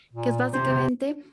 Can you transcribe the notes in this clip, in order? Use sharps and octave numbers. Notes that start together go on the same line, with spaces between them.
A#2
C3 C5